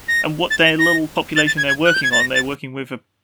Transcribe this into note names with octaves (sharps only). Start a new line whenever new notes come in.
A#6
A6
A#6
A#6
A6
A6
G#6
G#6
F#6
G6
G#6
A6
A#6
A6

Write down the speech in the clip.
and what their little population they're working on, they're working with a,